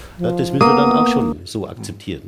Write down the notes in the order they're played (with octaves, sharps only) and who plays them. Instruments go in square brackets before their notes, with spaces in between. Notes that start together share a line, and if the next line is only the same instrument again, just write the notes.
[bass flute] F3
[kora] A#3 [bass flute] B3 [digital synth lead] D#6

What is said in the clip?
ja, das müssen wir dann auch schon so akzeptieren.